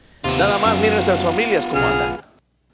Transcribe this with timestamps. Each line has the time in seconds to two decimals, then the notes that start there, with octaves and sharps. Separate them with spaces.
0.24 D#2 C3 B3 F4
0.65 F#2
1.75 B1 C#3 G#4 F6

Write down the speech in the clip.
Nada más miren nuestras familias cómo andan.